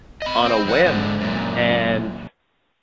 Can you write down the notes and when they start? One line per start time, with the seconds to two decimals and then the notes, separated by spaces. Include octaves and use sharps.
0.22 D#5 B5
0.44 C4
0.65 F2 F#5
0.86 G#2 D3
1.21 F#2 A#2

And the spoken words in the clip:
on a whim, and